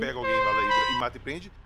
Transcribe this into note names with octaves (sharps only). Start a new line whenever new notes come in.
C5
B5